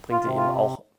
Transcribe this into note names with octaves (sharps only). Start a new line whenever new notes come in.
F4
C3
F4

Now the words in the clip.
bringt dir eben auch